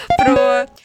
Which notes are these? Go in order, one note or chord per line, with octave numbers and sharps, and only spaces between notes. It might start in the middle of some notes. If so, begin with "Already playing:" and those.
F5
G5
C#4
C#5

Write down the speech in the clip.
Про